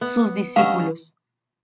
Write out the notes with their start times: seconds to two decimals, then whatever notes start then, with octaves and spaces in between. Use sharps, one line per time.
0.01 B3
0.56 G2 C#4 D#5 F5 F#5